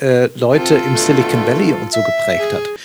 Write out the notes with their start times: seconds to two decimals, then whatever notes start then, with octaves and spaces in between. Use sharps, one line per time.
0.54 C3 F4 A4
0.94 B2 D3 A3
1.94 E5
2.38 G#4